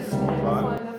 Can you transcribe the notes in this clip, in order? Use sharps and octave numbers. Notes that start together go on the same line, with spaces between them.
C#2 C3 D#3 G3 A#3
G#3